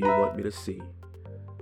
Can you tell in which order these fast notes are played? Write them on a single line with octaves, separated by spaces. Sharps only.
B4 A#5 E5